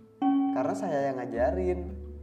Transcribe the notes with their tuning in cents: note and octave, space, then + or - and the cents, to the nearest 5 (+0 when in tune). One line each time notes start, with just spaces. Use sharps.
C#4 +0 G5 -40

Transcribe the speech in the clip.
Karena saya yang ngajarin